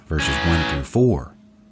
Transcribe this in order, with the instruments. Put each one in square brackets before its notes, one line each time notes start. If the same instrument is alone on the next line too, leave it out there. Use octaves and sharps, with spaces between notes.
[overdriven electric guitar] E3 C#4